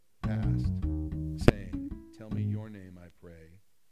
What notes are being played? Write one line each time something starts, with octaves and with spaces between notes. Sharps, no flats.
A2
B1
F#2
D#2
D#2
D1
C#4
E4
G#1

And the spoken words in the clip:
asked, saying, Tell me your name, I pray.